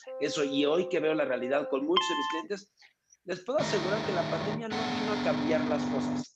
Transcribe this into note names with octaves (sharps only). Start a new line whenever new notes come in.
C4
A5 C6
D#3 G3 A3 D#4
D3 B3 G#4 A4 F#5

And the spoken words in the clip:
eso y hoy que veo la realidad con muchos de mis clientes, les puedo asegurar que la pandemia no vino a cambiar las cosas.